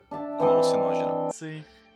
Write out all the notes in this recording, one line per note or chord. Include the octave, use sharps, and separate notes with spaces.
D4 E5 A5
E3 C4 D4 D#5